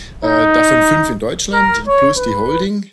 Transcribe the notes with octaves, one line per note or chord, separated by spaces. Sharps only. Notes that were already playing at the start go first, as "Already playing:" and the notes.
D#4
A#4
C#5
B4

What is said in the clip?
Äh, davon fünf in Deutschland plus die Holding.